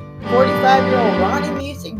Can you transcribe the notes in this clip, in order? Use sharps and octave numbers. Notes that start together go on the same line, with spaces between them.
F#3 G#3 A#3 B3 D4 G4